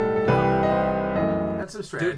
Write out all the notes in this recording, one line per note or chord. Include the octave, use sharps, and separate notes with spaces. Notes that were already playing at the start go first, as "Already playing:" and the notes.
Already playing: B1 A2 G3 A4
A4
C2 C3 E3 G3 B4
D#5
C5
F#2 E3 A3 D#5